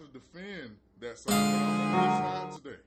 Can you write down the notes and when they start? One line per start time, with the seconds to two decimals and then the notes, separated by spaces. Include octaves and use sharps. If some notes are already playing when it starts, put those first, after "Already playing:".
1.28 G#2 D3 F3 G#4 F5
1.93 F#3 A#4